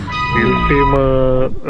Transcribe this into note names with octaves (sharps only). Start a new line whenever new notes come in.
B5 D#6